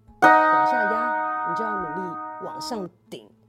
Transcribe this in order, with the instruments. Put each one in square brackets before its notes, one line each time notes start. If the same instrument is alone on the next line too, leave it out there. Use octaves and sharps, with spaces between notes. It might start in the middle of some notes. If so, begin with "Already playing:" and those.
[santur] D#4 F#5